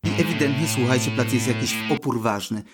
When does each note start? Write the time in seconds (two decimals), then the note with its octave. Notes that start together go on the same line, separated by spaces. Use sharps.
0.04 G#2
0.21 G#2
0.31 A2
1.66 A2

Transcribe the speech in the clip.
I ewidentnie, słuchajcie, plac jest jakiś w opór ważny.